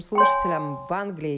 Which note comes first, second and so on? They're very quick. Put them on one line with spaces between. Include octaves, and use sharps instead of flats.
G5 C6 C#5 G#5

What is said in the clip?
слушателям в Англии,